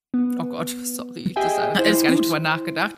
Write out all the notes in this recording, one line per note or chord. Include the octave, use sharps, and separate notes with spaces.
B3
G4 G#4 D#5 E5 G5 G#5
E4 C5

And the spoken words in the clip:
oh Gott, sorry, das habe ich gar nicht drüber nachgedacht.